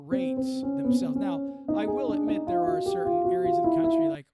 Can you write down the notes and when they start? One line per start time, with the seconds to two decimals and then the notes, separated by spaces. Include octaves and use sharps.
0.11 C4
0.37 C4
0.63 C#4
0.84 B3
0.89 C4
1.15 C#4
1.68 D#4
1.87 G#4
2.08 D4
2.27 D#4
2.47 F4
2.66 F#4
2.86 G4
3.05 F4
3.25 F#4
3.44 F4
3.64 E4
3.84 E4